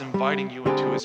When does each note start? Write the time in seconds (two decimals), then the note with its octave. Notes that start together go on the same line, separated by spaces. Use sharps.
0.14 G3
0.66 D3 G3 G#3 C4 G4 G#4